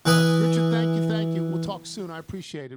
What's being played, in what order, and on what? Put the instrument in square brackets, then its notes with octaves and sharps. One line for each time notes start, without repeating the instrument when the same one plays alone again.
[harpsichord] E3 B4 G#5 D#6